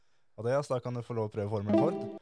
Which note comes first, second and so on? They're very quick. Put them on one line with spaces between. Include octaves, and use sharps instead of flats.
G#3 E4 G4 G3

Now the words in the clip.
av da kan du få lov å prøve Formel Ford.